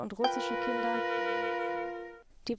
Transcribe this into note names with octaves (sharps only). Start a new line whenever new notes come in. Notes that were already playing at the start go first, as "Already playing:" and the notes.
F4 A#4 B4 G5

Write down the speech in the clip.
und russische Kinder die